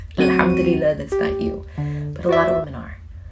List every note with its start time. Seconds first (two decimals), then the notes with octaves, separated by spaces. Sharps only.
0.17 D2 F#3 C4 F#4 D#7
1.12 G4
1.78 D3
2.29 F#4 D5 E5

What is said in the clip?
Alhamdulillah, that's not you. But a lot of women are.